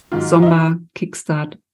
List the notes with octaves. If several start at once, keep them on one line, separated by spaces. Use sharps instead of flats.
G#2 D#3 F#3 F4
D#4
E4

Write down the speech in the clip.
Somba Kickstart